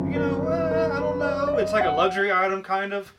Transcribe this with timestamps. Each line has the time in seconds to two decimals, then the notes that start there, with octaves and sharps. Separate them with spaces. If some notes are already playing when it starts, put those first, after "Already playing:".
Already playing: G#1 F#2 D3 F3
0.16 A#4
0.43 B4
0.71 A#4
0.99 B4
1.21 D#5
1.27 D5
1.47 D5
1.53 D#5
1.81 F#5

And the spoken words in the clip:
You know uh, I don't know. It's like a luxury item kind of.